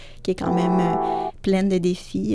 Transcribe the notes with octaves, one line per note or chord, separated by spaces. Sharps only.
E3 A3 F#4 G4